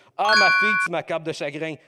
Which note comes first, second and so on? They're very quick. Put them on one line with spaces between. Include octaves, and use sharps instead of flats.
C#6 F#6 G#6 D7